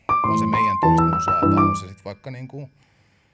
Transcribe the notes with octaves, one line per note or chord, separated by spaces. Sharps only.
D6
A2 E3 C6
C6
E2 E3 A5
E6
E6
E6
G2 E3 E6
D6